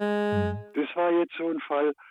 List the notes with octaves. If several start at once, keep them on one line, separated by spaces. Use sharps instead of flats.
G#3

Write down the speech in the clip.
Mhm. Das war jetzt so ein Fall,